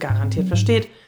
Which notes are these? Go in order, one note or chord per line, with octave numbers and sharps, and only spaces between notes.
G#2
C4
F#3
G#2